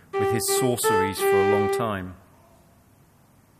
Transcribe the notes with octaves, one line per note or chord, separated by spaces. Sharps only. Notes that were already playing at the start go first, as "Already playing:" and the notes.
G4
G4
A4
G4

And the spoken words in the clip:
with his sorceries for a long time.